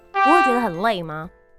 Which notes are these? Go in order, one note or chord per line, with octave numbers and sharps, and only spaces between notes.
G4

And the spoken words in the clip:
不会觉得很累吗？